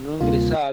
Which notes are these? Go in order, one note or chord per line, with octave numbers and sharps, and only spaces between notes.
D2 C3 G3 A#3 F4